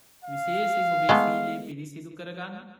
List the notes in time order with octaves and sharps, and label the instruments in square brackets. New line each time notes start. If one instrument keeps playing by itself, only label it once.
[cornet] F5
[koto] G#3 A3 B3